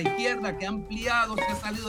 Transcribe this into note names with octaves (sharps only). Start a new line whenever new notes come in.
G4
C#5 A#5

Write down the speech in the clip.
izquierda que ha ampliado, se ha salido